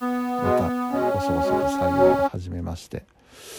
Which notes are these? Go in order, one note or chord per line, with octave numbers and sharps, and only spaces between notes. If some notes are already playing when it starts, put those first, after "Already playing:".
Already playing: B3
B2 G#3
B2 G#3 C#4
B2 G#3
B2 F#3